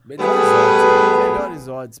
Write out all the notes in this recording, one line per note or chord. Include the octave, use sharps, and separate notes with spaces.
G3 A3 B3 G#4 B4